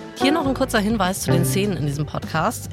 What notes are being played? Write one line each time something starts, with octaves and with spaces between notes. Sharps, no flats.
B3 F#4
C3 D4